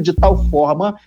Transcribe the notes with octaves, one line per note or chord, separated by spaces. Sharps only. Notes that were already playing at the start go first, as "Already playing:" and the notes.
A#1